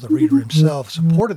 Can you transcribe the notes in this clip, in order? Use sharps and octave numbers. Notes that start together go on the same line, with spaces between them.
D#4
D#4
C#4
D#3
E3